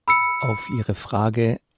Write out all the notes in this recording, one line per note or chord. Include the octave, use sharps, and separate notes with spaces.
B5 E6 C#7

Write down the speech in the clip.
auf Ihre Frage